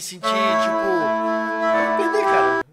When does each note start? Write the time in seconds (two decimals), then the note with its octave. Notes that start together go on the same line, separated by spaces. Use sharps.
0.23 A3 C#5 E5
0.48 E4
0.73 E4
0.98 A3
1.24 E4
1.49 A3
1.62 E5
1.73 E4 D5 F#5
1.99 E4
2.12 G4
2.24 E4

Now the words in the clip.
sentir, tipo. Pra não perder, cara.